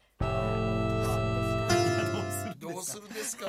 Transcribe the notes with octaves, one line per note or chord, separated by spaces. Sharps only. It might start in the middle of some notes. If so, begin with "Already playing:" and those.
F1 A2 G4 E5
G2 C3 F4